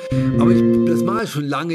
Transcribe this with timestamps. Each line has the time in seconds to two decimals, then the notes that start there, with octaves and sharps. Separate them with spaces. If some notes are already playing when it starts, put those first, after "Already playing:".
Already playing: C5
0.12 C3
0.34 A#2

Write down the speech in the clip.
Aber ich, das mache ich schon lange.